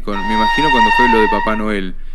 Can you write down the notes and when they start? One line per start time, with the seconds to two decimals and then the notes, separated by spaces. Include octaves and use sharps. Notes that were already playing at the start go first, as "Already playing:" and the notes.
0.18 A#5